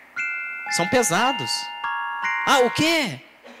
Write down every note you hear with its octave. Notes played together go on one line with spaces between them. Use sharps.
F6 F#6 C7 D7 E7
G#5 A6 C7
A#5 F7
A#5 C#6 D6 F6 G#6
A#5 C6 F#6 A#6 C7 D7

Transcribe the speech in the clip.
São pesados. Ah, o quê?